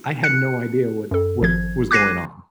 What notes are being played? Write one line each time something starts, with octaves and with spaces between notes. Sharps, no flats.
F#6 C#7
F#2 A4
G#1 F3 G#6
D6 F#6 G#6 A#6 C7 D#7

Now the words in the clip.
I had no idea what, what was going on.